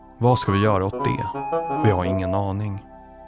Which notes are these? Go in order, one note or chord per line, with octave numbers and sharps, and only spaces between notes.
C#3 B5
D#3 C#6
C#3
B2
C#3 B5
A#5
C#3 G#5
E3
C#3
D#3
C#3
B2 E5
E5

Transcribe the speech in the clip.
Vad ska vi göra åt det? Vi har ingen aning.